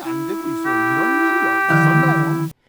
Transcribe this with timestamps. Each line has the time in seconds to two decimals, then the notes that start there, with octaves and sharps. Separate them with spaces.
0.05 E4
0.66 G4
1.69 D3 D#3 F3 E4